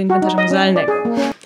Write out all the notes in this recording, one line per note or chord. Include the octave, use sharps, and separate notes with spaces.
F#4
D#4
D#5
C#4
D5
G#4
A#3
C#4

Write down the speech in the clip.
inwentarza muzealnego